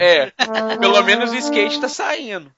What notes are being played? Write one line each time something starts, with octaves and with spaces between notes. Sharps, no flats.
A3
A#3
A#3
D4